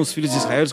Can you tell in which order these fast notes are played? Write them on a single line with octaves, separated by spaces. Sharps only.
D#4 B3 F4 A3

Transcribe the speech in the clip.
os filhos de Israel, eles